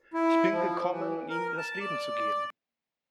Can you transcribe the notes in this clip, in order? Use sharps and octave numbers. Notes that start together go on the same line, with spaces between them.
E4
F3
E3
A#4
A5
D5